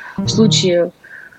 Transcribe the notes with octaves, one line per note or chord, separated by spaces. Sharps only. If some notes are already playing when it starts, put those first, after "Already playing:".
G3
A#2
D#3